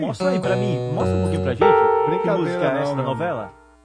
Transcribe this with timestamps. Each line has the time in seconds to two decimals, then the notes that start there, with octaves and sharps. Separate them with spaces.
0.20 F#3
0.44 B2
1.00 F#2
1.61 G4 A4 A#4